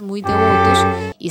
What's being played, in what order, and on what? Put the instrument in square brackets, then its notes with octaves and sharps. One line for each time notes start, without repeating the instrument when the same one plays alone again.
[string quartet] F#2 A4 [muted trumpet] G4